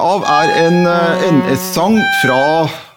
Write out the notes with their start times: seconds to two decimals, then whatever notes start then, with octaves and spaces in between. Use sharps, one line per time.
0.24 G#5
0.92 F#3
1.98 G5